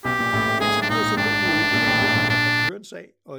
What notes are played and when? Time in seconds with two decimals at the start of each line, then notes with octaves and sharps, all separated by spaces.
0.05 B1 B2 G4
0.19 A#1 A#2
0.33 A1 A2
0.46 A1 A2
0.61 G#1 G#2 G#4
0.82 D4
0.89 A#1 A#2 D#4
1.16 G#1 G#2 D4
1.45 A1 A2
1.73 A#1 A#2
1.86 A1 A2
2.01 G#1 G#2
2.15 A#1 A#2
2.29 A#1 A#2 D4